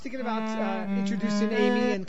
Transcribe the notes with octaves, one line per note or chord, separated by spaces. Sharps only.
A3
G3
G#3
B3